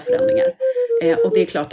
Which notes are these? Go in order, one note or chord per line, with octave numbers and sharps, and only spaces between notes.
B4
C5
C5
B4
A#4
B4
A#4
A4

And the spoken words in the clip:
förändringar. Eh, och det är klart